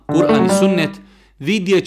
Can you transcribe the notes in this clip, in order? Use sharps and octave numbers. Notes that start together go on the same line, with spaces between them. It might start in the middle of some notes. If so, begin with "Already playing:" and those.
D3
D4
A3
F#3
G3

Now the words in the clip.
Kur'an i Sunnet, vidjet